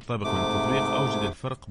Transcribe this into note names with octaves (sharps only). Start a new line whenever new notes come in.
G#2 C3 A3 D6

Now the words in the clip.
طابق من التطبيق أوجد الفرق